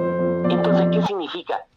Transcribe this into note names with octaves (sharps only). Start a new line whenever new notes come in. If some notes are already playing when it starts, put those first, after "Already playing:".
Already playing: F2 C5
F2
F2 D5
F2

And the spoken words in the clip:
Entonces, ¿qué significa?